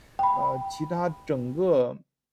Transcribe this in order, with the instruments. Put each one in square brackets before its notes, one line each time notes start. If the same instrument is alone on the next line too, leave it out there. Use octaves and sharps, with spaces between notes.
[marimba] G5 B5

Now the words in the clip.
呃，其他整个，